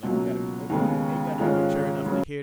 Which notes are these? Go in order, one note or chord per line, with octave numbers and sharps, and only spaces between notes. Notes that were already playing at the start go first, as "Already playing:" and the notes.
C#2 B2 F#3 A#3
D#2 C#3 G#3 B3
G#2 D#3 G#3 C#4 F4
C#3 F#3 C#4